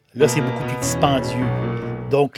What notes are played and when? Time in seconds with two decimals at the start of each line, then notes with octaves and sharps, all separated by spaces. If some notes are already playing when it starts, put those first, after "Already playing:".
0.20 B2 A#3
0.41 B2 A#3
0.61 B2 B3
0.82 E2 C#4
1.02 E1
1.22 B2
1.42 B1
1.62 A#2
1.82 B1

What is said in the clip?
beaucoup plus dispendieux. Donc